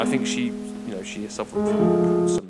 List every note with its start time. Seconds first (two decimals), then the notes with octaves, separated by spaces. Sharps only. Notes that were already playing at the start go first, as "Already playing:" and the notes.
Already playing: G#3 B3
1.55 G#3
1.67 A3
1.79 F3 G#3